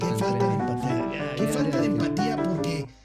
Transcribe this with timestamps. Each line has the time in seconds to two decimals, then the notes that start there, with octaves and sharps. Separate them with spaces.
0.01 G3 A4
0.21 G3 G4
0.40 G3 G4
0.60 B2 F#4
0.80 B2 F#4
0.89 E4
0.99 G3
1.19 D3 D4
1.39 A3 D4
1.50 D4
1.58 D3 C#4
1.73 E4
1.78 D3 D4
1.98 D3 E4
2.18 D3 F#4
2.38 G3 E4
2.58 C#3 D4